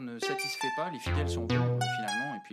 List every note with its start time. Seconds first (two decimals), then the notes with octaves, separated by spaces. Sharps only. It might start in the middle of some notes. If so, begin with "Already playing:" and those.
0.22 G4
0.39 D7
0.61 A5
1.06 F2
1.50 B2
1.81 F#5
2.08 G#5